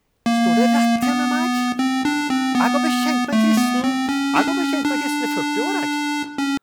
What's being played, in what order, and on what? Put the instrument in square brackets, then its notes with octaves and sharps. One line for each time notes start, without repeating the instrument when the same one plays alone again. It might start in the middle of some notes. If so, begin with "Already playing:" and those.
[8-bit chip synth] A#3
B3
C4
D4
C4
B3
A3
B3
C4
C#4
D4
C#4
D4
C#4